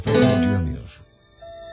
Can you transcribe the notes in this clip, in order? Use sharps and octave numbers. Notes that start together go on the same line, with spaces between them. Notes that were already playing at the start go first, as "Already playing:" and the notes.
D3
B3
C3
B3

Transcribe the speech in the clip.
para aquele dia mesmo.